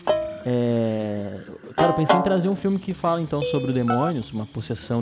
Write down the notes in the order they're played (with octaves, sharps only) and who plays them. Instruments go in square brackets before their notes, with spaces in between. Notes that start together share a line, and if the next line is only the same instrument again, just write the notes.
[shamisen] E4 D#5
C4 D#4 G4
D3 C#4 F5
[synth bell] B4
[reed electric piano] F#5 E6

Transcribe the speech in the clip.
É... Cara, eu pensei em trazer um filme que fala então sobre o demônio, uma possessão